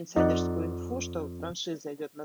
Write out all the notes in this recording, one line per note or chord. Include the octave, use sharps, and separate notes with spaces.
F2 D#4 D5 F#5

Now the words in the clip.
инсайдерскую инфу, что франшиза идет на